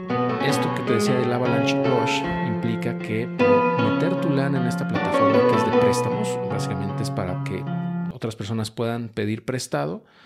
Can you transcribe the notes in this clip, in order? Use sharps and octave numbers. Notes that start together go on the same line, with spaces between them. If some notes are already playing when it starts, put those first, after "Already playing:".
Already playing: F#3
B2 B3
A2 A3
C#4
B2 B3
F#3
G#3
A2 A3
C#3 F#3 C#4
C#3 A3 A4
F3
F3
F3
F3 B3 B4
C#3 C#4 C#5
F3
F3
F#3 D4 D5
C#4 C#5
A4
B2 B3 B4
A3 A4
B2 B3 B4
F#3
C#3
C#3
C#3
F3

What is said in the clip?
esto que te decía del Avalanche Rush implica que por meter tu LAN en esta plataforma que es de préstamos, básicamente es para que otras personas puedan pedir prestado